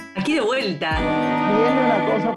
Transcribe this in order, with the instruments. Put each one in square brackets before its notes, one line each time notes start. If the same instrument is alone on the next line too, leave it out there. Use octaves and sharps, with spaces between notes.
[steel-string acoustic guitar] D#3 B3 [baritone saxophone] D4 [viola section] D#4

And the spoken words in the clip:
Aquí de vuelta. viene una cosa